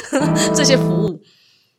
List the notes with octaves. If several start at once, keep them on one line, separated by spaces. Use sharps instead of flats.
E3 G3 A3 D#4 E4 A4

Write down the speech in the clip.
这些服务。